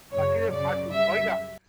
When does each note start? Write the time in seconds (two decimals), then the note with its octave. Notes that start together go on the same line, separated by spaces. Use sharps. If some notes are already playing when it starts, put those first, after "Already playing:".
0.12 F#2 C#3 F#3 C#5
0.51 F#2 C#3 F#3 D5
0.90 F#2 C#3 G3 E5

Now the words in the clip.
Así de fácil. Oiga,